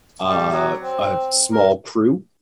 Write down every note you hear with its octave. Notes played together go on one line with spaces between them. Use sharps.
G3
F#3
C4
A#4